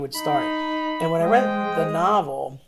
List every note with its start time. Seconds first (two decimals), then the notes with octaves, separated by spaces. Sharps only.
0.15 D#4 B5
1.23 G#3 C5 D#5 G5